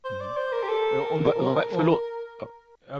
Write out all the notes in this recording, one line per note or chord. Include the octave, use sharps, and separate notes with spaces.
C5
D5
C5
A#4
G4
A4
A#4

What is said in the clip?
Mm. Om, om, om, förlåt. Ja,